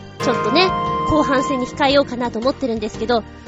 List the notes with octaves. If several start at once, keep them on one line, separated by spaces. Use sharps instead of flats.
D#3 F3 G#3 C6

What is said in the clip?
ちょっとね、後半戦に控えようかなと思ってるんですけど、